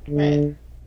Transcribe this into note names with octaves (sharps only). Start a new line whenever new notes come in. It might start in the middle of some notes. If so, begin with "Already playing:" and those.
D3